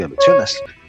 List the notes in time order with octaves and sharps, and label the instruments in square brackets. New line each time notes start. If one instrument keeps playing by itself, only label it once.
[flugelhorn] C#5